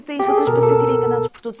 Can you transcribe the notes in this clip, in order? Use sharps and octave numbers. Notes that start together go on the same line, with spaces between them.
G4
G#4
A4
B2 A#4
A4